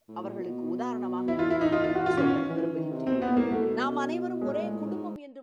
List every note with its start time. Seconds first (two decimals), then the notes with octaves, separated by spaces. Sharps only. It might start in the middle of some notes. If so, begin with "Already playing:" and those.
0.09 A2
0.24 A#2
0.39 B2
1.27 E3 E4
1.39 F4
1.50 E4
1.61 D#4
1.72 F4
1.84 F4
1.95 F#4
2.06 F4
2.17 D#3 C#4
2.29 D#3
2.39 E3
2.50 E3
2.63 E3
2.77 D#3
2.92 C3
3.07 B2 C4
3.18 A#2
3.22 B3
3.30 A#2
3.37 A#3
3.41 A2
3.51 B2 A3
4.41 A#2 G#3
4.64 A2
4.86 G#2